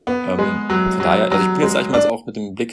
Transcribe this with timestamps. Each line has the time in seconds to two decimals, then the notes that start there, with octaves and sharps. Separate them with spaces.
0.07 B3
0.39 G#3
0.70 F#3
1.00 F#3
1.31 F#3
1.62 G#3
1.94 D4